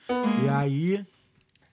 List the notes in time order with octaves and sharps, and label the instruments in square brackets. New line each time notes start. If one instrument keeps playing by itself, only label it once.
[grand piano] B3
[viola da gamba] G#3 A#3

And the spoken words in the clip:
E aí